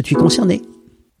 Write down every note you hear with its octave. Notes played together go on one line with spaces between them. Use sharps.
A#3 B3 E4 F#4 G#4 B4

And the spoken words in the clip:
tu es concerné.